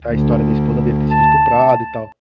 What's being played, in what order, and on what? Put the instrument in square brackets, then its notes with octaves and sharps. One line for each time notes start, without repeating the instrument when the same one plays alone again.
[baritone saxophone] D2
[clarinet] A5